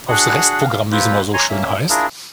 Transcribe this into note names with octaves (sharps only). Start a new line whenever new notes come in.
D4 F#4 G#4 F#5
F5
A#3 C4 F4 G4 B4
C#5 G#5 A#5 C6
A#3 C#4 E5
D4 E4 F4 G#4 A#4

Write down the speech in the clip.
Aufs Restprogramm, wie es immer so schön heißt.